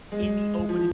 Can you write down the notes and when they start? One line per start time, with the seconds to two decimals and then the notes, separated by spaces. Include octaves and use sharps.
0.12 G#3
0.69 F3